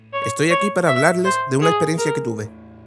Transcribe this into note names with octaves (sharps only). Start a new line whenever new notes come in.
C#5
C#5
E5
C5
G#4
A#4